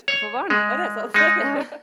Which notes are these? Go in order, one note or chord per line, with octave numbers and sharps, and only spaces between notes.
C#5
G#3
G#3 D#4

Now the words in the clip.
ikke få barn. Ja, det er sant.